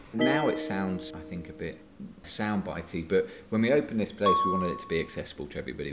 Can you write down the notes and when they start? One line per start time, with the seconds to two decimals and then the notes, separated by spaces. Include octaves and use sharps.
0.19 D#4 A#4 D#5 B6 G7
4.26 C#6